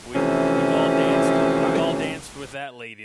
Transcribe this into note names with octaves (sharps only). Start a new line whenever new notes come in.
C3 E3 F3 A3 C#4